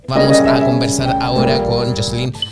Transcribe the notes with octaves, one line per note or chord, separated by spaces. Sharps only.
C#3 G3 A#3 C#4 D#5
D#5
E5
E5
G5
A#2 G3 A#3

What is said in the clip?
Vamos a conversar ahora con Jocelyn